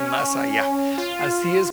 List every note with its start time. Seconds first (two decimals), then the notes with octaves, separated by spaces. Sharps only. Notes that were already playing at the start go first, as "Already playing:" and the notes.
Already playing: C#4
0.98 F4